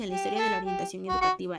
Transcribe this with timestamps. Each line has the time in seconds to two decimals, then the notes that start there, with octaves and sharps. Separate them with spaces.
0.11 G4
0.35 G4
0.39 A4
0.66 G4
1.08 F#4
1.21 F#4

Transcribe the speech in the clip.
en la historia de la orientación educativa